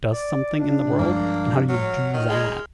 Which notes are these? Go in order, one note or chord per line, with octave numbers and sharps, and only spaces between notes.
D5
D4
G2 F3 G#3 A#3
F#3 F6
D#3 F6
G#3